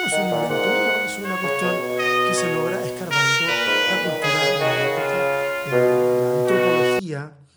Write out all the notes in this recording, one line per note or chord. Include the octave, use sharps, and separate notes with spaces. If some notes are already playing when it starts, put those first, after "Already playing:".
Already playing: F#5
D#3
A#2
G#2 F#5
C#5
C#3
B2
B2
D#5
C#5
A#4
A#2 B4
G#2
A#2
D#3
C#3 G#4
C#3
D#3 F#4
C#3
F4
B2
F#4